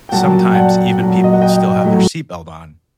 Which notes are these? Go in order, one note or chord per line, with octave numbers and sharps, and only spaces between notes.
G5
A#2 F#3 F#5 A5
G5
D5 F#5
A#2 F#3
D#5
F#5
D#5 G5
A2 F#3